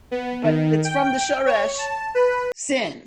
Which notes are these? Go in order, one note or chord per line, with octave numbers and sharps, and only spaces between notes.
B3
D#3
G5
C#5
A5
B4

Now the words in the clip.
but it's from the shoresh sin.